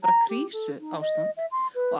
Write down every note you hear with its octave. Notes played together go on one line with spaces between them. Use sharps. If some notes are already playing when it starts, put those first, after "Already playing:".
A#5
G4
A4
D#4
D#5
E5
C6
B4